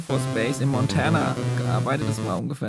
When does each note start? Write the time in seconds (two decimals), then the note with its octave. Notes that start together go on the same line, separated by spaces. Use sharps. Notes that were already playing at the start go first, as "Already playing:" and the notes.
0.09 C3
0.73 A2
0.89 G2
1.05 A2
1.16 D3
1.20 C3
1.37 B2
2.01 A2
2.17 A2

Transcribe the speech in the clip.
Force Base in Montana gearbeitet. Das war ungefähr